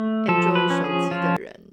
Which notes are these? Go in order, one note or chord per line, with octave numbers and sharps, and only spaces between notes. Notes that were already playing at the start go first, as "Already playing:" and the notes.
Already playing: A3
F3 A4
B4
C#4
G#4
F3 F4